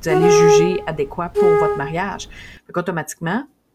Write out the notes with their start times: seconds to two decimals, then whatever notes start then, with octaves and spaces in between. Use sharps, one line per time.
0.09 F#4
0.21 G#4
1.36 G#4